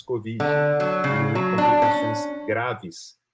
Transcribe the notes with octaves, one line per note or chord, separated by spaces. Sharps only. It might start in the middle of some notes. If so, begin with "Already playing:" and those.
D3
F#3
C#3
F#3
D4
C#4